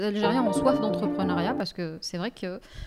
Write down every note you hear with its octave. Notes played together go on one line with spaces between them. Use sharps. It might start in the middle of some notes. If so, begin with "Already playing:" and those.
F3 A#4 A#5
D4
D5
D3
D5
D3
F3
D4
F2